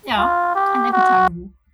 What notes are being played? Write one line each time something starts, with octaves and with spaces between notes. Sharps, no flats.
F4
G4
F#4